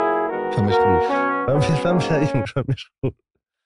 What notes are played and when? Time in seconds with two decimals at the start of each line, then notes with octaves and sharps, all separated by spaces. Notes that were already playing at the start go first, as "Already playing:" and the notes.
Already playing: A#2 F#3 A#3 E4 G#4
0.28 E2 D#3 G#3 B3 F#4 A#4
0.68 B2 A#3 F#4 A#4
1.07 B2 F#3 B3 C#4
1.47 G#2 F#3 B3 C#4
1.87 G#2 F#3 A#3